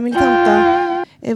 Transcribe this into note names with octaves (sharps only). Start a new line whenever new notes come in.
F4 G5